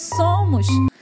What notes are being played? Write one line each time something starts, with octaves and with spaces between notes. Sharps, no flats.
G2
C4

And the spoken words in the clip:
somos.